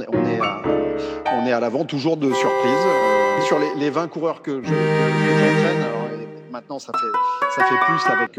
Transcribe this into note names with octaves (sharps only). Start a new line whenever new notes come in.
A#2 D#3 F#3
C#6 D6 E6 C#7 F7
C#2 A3 D#4 D5
D#5 F#5 G5 A5
G4 C5 B5
D#3 G#3 D#4 G4 A#4
E6
B4
C#5
F#4
D6
F#4